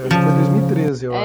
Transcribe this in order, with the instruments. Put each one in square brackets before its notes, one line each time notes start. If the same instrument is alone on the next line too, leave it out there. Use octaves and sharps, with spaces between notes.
[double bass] C#3 [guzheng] F3